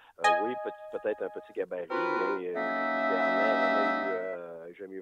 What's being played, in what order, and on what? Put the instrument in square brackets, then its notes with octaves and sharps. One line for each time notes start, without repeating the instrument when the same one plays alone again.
[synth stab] D#5 G#5
[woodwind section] C4 F4 F#4 A#4 B4
F#3 A#3 C#4 D#4 E5